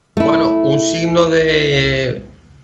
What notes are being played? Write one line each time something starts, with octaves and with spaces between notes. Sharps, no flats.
A3 E4